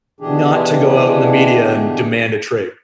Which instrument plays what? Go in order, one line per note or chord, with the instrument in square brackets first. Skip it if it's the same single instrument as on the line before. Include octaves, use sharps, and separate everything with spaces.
[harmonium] B2 D3 E3 D4 G4 G#4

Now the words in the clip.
not to go out in the media and demand a trade.